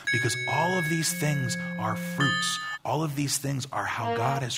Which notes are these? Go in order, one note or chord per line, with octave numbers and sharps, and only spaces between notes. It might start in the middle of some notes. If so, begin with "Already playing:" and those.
B2 G#6 C#7
F3
D#6 A6 G7
A#3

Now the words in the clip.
Because all of these things are fruits all of these things are how God has